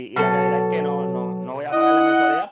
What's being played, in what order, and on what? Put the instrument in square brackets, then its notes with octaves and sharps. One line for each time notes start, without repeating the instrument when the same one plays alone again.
[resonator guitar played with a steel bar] B2 A4 [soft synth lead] F#3
[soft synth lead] E4 [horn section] D#5 F#5